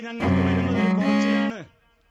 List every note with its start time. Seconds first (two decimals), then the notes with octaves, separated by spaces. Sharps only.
0.20 F#2 C3
0.73 F#3 G#3
1.02 G#3 C#4